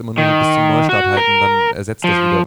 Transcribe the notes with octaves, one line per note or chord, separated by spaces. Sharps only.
D#3
F#4
A#4
F3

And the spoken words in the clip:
immer nur so bis zum Neustart halten und dann ersetzt das wieder,